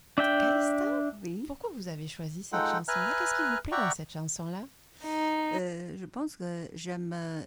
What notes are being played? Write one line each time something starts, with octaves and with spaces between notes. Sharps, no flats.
D4 E5 G5
G#3 D#4 F4 A4 F#5 G5
B4 E5 G#5 A#5 F6 F#6
D5 E5 F#5 G5 A#5 C#6
D#4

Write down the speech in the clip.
Calista, Oui. pourquoi vous avez choisi cette chanson-là? Qu'est-ce qui vous plaît dans cette chanson-là? Je pense que j'aime